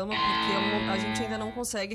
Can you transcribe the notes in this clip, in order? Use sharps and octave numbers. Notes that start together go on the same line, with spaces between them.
A2 C6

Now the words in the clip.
AMA, porque é um, a gente ainda não consegue